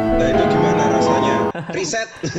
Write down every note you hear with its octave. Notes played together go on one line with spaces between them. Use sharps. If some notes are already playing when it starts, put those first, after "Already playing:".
Already playing: A2 E5 F#5
B3
G#3 F5 G5
F3
A2 G5 A5
B3
A#5 C6
G#3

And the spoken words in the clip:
Nah itu gimana rasanya riset?